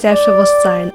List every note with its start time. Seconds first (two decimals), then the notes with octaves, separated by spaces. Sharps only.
0.09 D5